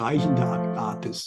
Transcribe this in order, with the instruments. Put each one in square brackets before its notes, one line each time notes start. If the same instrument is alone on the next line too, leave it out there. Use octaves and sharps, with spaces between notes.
[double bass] F3 A3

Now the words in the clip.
Reich in der Arktis,